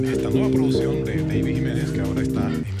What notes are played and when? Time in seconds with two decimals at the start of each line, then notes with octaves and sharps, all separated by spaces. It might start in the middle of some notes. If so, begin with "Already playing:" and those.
Already playing: C3
0.13 C2
0.33 C3
0.54 C2
0.74 C2
0.94 C3
1.14 D#3
1.34 C2
1.54 C3
1.75 D#3
1.96 C2
2.16 C3
2.36 D#2